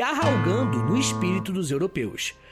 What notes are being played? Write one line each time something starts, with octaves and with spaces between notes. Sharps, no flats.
A2 B3